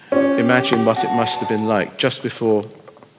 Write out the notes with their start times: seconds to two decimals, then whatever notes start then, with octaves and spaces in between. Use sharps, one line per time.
0.12 C#4 G4
0.96 F#4 A5